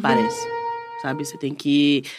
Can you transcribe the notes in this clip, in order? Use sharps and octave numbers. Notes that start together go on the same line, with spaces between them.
A#4